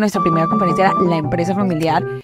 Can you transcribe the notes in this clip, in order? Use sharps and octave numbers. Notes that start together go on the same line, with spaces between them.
F#3 A3 D6
E3 G3
D3 F#3
F#3 A3
E3 G3 D6
A3
E3 G3 B5
B2 G5
A2
B2 F#5
E5
C3 A4
B2 G4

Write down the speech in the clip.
Nuestra primera conferencia era la empresa familiar